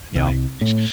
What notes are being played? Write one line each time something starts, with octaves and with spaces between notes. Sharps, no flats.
C2
A2